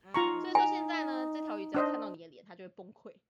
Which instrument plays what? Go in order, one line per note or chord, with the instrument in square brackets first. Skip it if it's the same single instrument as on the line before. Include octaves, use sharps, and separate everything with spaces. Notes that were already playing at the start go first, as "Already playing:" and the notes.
[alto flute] D#4 [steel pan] F4 A#5 C#6
[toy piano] G#5 [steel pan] A#5
[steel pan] D4 C5 D#5